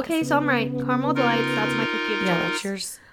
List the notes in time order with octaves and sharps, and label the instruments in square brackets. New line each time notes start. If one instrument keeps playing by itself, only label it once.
[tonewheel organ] C#3 B3
[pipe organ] D#4 F4 A#4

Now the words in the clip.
okay. So I'm right. Caramel delights. That's my cookie of Yeah, choice. that's yours.